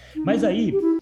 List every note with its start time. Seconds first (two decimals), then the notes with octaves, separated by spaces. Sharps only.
0.15 D#4
0.27 C#4
0.41 D#4
0.72 G4
0.81 E4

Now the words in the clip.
Mas aí,